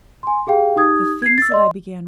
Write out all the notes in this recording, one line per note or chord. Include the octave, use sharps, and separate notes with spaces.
G#5 C6
G4 G#4 F5 G5
D#4 G4 D#6 G#6
G#6 C7
E6 A6
D5 D#5 C6